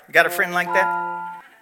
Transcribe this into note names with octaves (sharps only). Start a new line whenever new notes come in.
F3
A5 B5 F6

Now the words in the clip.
You got a friend like that?